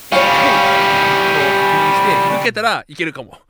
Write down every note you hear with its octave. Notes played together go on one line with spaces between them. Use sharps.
G3 C#4 C#5 F5